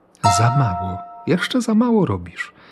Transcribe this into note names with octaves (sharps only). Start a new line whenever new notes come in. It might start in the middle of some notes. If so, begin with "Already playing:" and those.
F5 A#5 E6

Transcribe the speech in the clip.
Za mało, jeszcze za mało robisz.